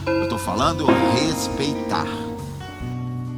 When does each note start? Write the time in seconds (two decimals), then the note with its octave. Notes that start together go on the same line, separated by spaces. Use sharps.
0.06 E4 C5 B5
0.88 A#2 A#3 C4 D#4 F4